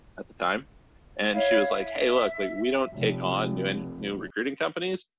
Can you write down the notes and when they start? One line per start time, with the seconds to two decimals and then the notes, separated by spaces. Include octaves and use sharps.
1.33 E4 C#5 F5 G#6
1.68 E5
2.93 F1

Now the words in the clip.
at the time, and she was like, "Hey, look, like we don't take on new new recruiting companies